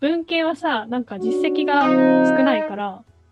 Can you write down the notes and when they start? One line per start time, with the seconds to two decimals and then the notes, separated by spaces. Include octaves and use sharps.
1.19 C#4 D4 F#4
1.80 C#3 F3 C4 D#4